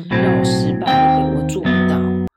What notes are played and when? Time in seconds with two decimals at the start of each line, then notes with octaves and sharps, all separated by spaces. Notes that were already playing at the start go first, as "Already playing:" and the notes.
0.11 B1 A2 F#3 C4
0.87 D#2 D#3 A3 C4 G5
1.64 F#2 F#3 B3